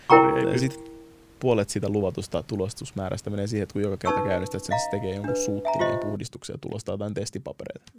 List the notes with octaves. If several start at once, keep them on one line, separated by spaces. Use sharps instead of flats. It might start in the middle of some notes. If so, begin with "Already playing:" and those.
E4 A#4 G5 A#5 C#6
C#4 D#4 B4 A5 C#6 E6
D#5 F5 A#5
D4 B4
E5 G#5 A#5
F4 G4 C5 D#5